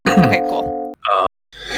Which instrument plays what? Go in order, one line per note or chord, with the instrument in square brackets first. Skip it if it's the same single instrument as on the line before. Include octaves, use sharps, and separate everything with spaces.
[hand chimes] B3 D4 A4 C5 F5 F#5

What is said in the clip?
okay, cool.